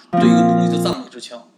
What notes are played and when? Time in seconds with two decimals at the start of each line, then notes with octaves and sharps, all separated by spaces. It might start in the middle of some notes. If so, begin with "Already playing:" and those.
0.13 F3
0.17 C4
0.21 A#2